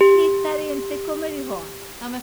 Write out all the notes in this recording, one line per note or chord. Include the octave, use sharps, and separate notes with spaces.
G4